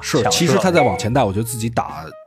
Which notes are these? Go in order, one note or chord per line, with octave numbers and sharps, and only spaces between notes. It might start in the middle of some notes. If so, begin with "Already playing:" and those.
B4 F#5
B4 F#5 C#7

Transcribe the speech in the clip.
是，抢其实他在往前带，我觉得自己打